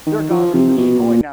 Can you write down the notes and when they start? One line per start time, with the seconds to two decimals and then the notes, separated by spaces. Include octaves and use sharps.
0.06 D#3
0.30 F3
0.54 C3
0.77 B2
1.00 A#2